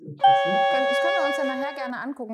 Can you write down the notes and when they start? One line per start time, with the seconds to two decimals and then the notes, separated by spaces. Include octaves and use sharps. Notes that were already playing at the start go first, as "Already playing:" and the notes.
0.24 C#5 G5